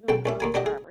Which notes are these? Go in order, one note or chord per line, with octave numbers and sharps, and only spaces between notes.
B1 C#3 G5
A#1 C#4 E5
D#2 A#3 G#5
F#3 D4 G4 D#5
G#4